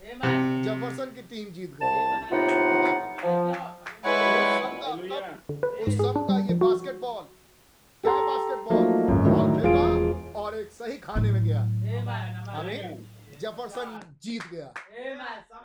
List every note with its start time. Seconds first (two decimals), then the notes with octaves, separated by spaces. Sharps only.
0.23 C3
1.82 C2 A5
2.31 A2 C3 B3 D#4 F4 F#5
3.23 F3
4.04 G#3 E4 B4 C#5 F#5
5.49 D3
5.63 B4
5.87 G#2
5.99 G#4
6.16 D4
6.29 G3
6.49 F3
6.61 F#4
8.04 G4 A4 G5 A#5 C6
8.70 F3 F#3 A3 A#3 D#4 F#4
9.08 G#1 C#2 F#2
9.25 A2 D3 D#3 F#3
9.63 E1 F3 F4 G#4 F5 D7
11.15 A2 F#3